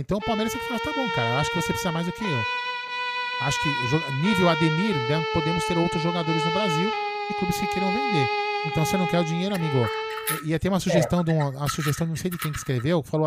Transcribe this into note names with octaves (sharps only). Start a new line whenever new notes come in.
A4
A#4
B4
B4
A#4
A4
A4
G#4
A4